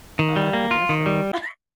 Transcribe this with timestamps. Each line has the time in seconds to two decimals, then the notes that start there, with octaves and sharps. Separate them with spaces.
0.19 D#3
0.36 G3
0.53 A#3
0.71 F4
0.89 D#3
1.06 G3